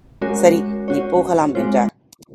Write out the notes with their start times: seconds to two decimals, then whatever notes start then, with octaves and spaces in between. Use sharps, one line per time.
0.21 G#3 C#4 F#4 A#4 C#5
0.88 C#4 F#4 C#5
1.55 G#3 C4 F4 C5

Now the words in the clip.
சரி நீ போகலாம் என்றார்.